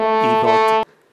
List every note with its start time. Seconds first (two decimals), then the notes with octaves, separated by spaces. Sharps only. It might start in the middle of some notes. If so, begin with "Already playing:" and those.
Already playing: A3
0.45 A3